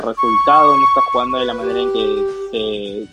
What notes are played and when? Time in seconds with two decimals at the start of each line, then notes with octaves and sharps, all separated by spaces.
0.18 C#6
1.36 B4
1.60 G4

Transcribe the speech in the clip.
resultado, no está jugando de la manera en que se